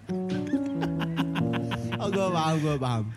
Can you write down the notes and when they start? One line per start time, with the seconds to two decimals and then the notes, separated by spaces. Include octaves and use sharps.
0.09 F#3
0.31 D4
0.53 C#4
0.75 E3
0.96 E3
1.18 C#4
1.40 A#2
1.62 A#2
1.83 A#2
2.05 A#2
2.26 E3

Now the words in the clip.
Oh gue paham, gue paham.